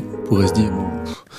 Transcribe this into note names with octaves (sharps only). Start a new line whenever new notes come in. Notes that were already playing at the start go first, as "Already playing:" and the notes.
Already playing: G#2 B3
G#3
B4
E2 A#4
A#3